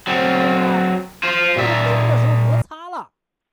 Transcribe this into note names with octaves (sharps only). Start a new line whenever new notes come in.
F#3 C4
F4 C5
A#2 E5